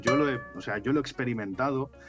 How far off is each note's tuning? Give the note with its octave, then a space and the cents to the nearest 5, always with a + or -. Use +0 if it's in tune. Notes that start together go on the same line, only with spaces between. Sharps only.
D5 -30